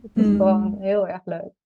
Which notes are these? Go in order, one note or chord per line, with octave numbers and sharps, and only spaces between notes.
G3
D#4
G#3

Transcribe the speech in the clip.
Het is Mm. gewoon heel erg leuk.